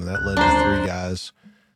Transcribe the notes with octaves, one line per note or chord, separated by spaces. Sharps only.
C#2 F#6
D2 D4 C5 A#5